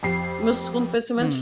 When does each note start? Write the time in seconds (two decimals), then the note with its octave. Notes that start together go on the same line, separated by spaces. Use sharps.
0.03 F2 G4 C7